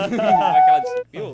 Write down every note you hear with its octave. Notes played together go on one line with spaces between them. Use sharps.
E5
F#5
A5
G#5
F#5
B4